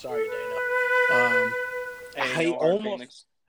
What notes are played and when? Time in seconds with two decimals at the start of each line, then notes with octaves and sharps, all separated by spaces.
0.09 A4
0.27 B4